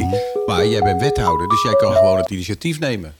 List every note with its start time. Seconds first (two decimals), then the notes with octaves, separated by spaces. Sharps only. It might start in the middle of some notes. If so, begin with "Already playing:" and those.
Already playing: F#5
0.13 B4
0.36 G#4
0.58 G#4
0.82 F#5
1.04 G#4
1.27 B5
1.50 D6
1.73 C#5
1.96 E5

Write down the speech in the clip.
Mhm. Maar jij bent wethouder, dus jij kan gewoon het initiatief nemen.